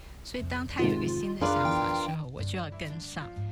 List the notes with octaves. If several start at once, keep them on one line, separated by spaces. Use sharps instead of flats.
G#2 C3 D#3 F4
D4 F4 G#4 A#4 B4 D5 F5
E2 G5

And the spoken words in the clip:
所以当他有一个新的想法的时候，我就要跟上。